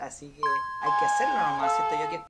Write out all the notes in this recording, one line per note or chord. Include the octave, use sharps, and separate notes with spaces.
C6 G#6
G#5 C6
A4 F5 E6